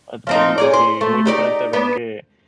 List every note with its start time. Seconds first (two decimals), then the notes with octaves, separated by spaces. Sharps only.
0.27 F3 C4 D#4
0.58 G#4 C#5 D5
0.74 C5
1.01 A3
1.25 D#4 G4 D5
1.73 B3 D4